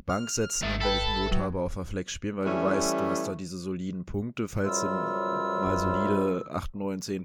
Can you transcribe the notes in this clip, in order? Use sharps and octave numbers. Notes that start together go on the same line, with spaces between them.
F6
G#1 A2 D#3 E5 A6
A4 B4 G5 A5 B5
F#3
E3 G3 A3 C#4
C#2 F#2 F3 G3 F4 E6